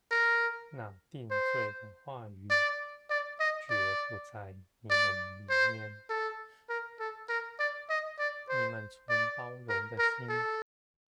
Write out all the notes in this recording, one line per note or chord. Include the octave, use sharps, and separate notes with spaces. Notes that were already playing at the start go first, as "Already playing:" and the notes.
A#4
C5
D5
D5
D#5
D5
D5
C5
A4
A#4
A4
A#4
D5
D#5
D5
C5
D5
A#4
A#4
A4